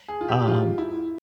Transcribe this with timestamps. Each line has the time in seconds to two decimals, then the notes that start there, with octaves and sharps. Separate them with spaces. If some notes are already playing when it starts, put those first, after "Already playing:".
0.08 G#4
0.21 F4
0.28 G4
0.47 G#2 G3 F4
0.78 E4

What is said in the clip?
um,